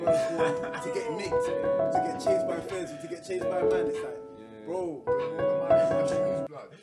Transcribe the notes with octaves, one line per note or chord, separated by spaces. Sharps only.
E5
B4
B4
C#5
C#5
E5
F#5
E5
C#5
A4
B4
C#5
E5
C#5
C#5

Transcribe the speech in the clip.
You're first one to get nicked. Yeah, yeah, yeah. To get chased by feds or to get chased by a man. It's like, Yeah. bro, You wanna walk a mile in my shoes, blood?